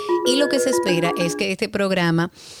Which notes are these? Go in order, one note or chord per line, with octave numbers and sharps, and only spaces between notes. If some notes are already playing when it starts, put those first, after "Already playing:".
Already playing: G#4
F4
B4
D#5
B4
F4
D4
G#4
D4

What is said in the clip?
Y lo que se espera es que este programa